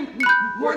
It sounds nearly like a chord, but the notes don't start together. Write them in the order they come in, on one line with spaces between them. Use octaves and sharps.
C#7 F#6 B5 G6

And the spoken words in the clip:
m- more